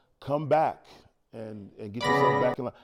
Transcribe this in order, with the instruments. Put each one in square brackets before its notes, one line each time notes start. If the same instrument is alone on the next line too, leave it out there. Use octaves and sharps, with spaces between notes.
[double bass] C#3 B3 [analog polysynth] D5 B5 A#6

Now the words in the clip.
come back and, and get yourself back in line.